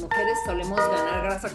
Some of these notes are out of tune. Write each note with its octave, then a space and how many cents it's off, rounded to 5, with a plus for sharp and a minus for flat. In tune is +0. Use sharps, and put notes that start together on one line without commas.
A#4 +0 A5 +35
A#4 +45 D#5 -20